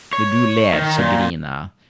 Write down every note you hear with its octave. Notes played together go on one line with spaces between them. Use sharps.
C#5
D#3
A#2